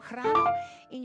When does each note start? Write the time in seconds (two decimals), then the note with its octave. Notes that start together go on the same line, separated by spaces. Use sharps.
0.24 A4
0.35 D6
0.46 F5